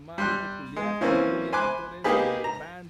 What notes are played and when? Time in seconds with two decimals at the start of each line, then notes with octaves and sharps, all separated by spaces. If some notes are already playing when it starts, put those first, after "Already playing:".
0.18 G3 C6 F#6
0.76 G#3
1.01 E3 A#3 C4 C#4
1.52 C5 G#5 B5 D6 F#6
2.04 A#3 D#4 G4 G#4 B4
2.44 A#5